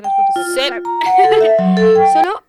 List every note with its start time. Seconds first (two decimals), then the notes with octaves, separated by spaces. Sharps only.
0.04 G5
0.36 F4
0.85 A#5
1.06 F#5
1.23 A4
1.41 E5
1.59 F#3
1.77 A4
1.95 G5